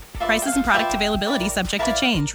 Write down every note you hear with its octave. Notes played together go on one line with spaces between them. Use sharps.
F4 B4 D5 E5
G5
F5
F4 B4 D5 E5 G5
E4 B4 D5
E4 B4 D5 F5 A5